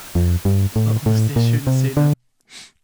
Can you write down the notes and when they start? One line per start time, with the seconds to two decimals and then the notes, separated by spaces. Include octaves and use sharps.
0.15 F2
0.45 G2
0.76 A2
1.06 A2
1.36 A#2
1.67 C3
1.97 D3